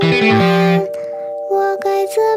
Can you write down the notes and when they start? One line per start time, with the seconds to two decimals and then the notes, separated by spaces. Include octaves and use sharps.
0.02 E3
0.12 B3
0.21 A3
0.31 A2
0.40 F3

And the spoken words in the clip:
弯，我该怎